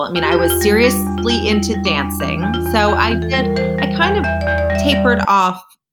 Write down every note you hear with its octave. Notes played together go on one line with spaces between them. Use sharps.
E2 F4
G4
F4
E2
F4
G3
G3 D4
E2
F4
E2
G3 E4
G3
D4
E2
E3 D4
E2
F4
E2
E2 F4
F4
E3
A4
G3
A#4
E3 C5
G3
E2
E2 E5
D5
E2
D5
G3
E5
G3 D5